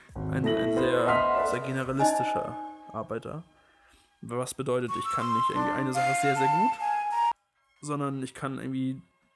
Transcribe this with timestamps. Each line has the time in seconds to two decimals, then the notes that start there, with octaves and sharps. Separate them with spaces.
0.15 G#1
0.44 A3 E4 A#6 F#7
0.77 B3 C5
1.06 D#5 E5 F#5 C6 F6 B6
1.35 A4 B4 D5 E5
1.99 D#4 C5 D5 D#5 G#5
4.89 C#6
5.05 E6
5.19 C6
5.55 D4
5.95 F5
6.36 A5
6.80 G#5
7.11 A#5